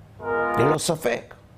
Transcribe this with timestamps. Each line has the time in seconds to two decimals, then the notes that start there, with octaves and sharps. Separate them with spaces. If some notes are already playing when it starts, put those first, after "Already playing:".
0.19 G#3 B3 F4 A#4